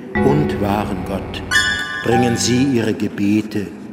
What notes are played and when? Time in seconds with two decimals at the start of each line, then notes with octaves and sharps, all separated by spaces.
0.15 E1 C2 G2 G#3 F4 F#4 B4
1.51 C6 D6 F#6 G#6 A6 B6
2.12 F#2 F#3 G5